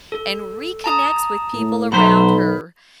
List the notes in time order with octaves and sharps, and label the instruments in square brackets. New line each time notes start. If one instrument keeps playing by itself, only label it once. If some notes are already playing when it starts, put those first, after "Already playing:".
[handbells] A4
A5 A#5 D#6
[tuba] A2
[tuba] B1 [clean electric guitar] B2 F#3 C5 [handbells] B5 B6